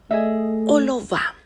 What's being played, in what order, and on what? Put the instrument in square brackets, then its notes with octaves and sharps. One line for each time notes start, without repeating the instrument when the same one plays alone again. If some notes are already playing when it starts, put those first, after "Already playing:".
[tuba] A3 [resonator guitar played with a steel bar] G#4 D#5 E5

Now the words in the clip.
all over